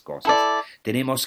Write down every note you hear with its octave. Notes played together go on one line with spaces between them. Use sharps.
E4 A4 D5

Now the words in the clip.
cosas? Tenemos